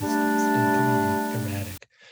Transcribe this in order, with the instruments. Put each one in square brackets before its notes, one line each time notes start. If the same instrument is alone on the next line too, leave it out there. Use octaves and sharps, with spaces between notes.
[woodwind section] G3 A3 D4